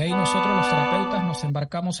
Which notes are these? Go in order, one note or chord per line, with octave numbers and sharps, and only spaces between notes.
B3 D5 A5